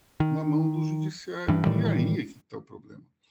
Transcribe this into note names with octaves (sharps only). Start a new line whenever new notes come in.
D#3
G2 E3
A2 D#3 E3 G3